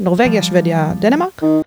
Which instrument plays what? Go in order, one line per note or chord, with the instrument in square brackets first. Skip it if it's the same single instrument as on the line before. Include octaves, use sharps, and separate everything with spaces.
[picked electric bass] F3 G3
[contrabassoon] D#3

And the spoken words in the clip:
נורבגיה, שוודיה, דנמרק.